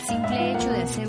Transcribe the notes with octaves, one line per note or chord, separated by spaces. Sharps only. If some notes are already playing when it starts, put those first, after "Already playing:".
G#2 F5
G#2 E5
F#5
F3 F5
A#3 F#5
B2
B2